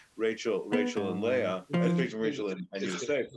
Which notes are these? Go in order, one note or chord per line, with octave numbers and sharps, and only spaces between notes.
B3
G#2
F3